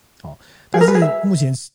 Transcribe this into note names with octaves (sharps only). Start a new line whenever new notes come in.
G#4
A#4
B4
G#4
E5